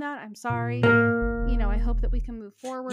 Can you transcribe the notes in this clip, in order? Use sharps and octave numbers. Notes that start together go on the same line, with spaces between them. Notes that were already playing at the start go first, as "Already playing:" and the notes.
A#2
A2 A#3
G1
E1